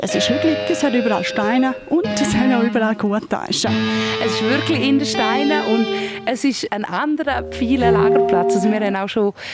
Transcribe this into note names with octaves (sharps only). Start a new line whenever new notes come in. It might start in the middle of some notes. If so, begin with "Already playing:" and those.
C5 D#5
G#3
A2 A3 E4
G4
D#2
E3 G4
A#3
C4